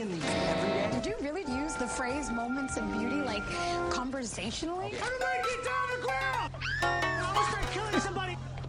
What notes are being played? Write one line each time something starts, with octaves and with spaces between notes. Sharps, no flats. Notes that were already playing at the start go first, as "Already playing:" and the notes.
F#2 D#3 F#3 C4 E5
E2 F#5 G5 A5 F6
G2 D#4
G#2 F4
F#5
E6
C#6
B4
G5
G4
A#5
G3 B3 C#4 F4
D#4 F#4 A4 E5
A3 G#4 C6 C#6
F#3 B3
C#4 G4 D#5 G5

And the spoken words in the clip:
in the everyday. Did you really use the phrase moments of beauty like conversationally? Everybody get down on the ground! I'm gonna start killing somebody!